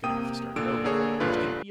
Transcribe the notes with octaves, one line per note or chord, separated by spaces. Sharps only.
C3 A#3 G5 D#6 D#7
A#2 D3 E6 D7
D3 A#3 G#4 C#5
A#1 G2 D3 F4 B4